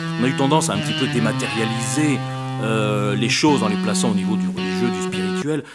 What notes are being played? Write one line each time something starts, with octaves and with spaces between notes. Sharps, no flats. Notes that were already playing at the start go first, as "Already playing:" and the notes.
Already playing: E3
D#3
D3
D#3
D3
D3
C3
C#3
C3
F#3
F#3
F#3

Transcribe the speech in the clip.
on a eu tendance à un petit peu dématérialiser euh, les choses en les plaçant au niveau du religieux, du spirituel.